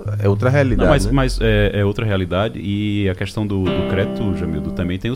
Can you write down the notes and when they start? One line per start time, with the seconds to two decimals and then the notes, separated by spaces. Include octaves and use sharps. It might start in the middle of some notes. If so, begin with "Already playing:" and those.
0.05 G#2
0.73 F1
3.66 C3 E3 G3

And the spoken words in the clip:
é outra realidade. Não, mas, né? mas é, é outra realidade e a questão do, do crédito, Jamildo, também tem o